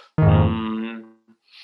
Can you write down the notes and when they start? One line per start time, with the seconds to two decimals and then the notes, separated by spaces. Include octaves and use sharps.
0.18 D#3
0.22 G#2
0.27 F2